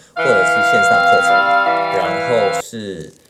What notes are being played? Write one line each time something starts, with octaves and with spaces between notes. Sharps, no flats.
E3 F5
E3
C4
G3
E3 F5
E3
C4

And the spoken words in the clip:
或者是线上课程，然后是。